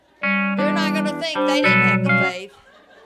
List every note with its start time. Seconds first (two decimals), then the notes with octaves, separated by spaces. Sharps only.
0.23 G3 C#4
0.58 E2 D4
1.35 G3 D4 C5
1.64 B2 F#3 G3 A4 B4
2.06 C#4 F5